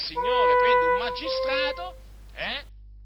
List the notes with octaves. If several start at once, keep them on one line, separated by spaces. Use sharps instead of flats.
B4
C5